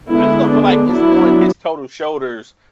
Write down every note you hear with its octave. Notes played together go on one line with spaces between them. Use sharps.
D3 G#3 B3 E4
D4
F#3 B3 D4 E4